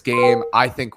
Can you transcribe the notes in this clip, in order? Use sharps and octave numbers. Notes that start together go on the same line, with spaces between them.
C6
B4
G5
A#4